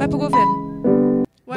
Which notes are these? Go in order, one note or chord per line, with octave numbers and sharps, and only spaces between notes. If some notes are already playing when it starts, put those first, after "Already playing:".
Already playing: C#3 E3 G#3
B5
D3 G3 B3